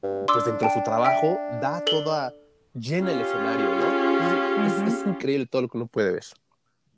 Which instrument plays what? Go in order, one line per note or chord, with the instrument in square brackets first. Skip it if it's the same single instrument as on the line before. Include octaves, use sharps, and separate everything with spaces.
[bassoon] G2
[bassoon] D4 [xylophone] C6 D6 E6
[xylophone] G5 A5
E5 G5
A4 F#7 G7
[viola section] C#4 F4 G4 G#4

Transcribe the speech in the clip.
pues dentro de su trabajo, da toda, llena el escenario, ¿no? Es, es, increíble todo lo que uno puede ver.